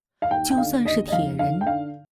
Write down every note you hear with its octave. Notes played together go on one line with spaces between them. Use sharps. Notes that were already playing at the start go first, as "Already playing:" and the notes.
F5
D#2 G5
G5
D3 F5
D#2 D#5
D#5
F2 F5
D3 F5
G5
D3 F5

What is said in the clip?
就算是铁人。